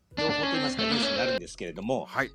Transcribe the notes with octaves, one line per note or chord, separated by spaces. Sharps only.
D4
D4
C#4
C4
A3
A#3
C#4
C4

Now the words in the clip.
情報といいますかニュースになるんですけれども、はい。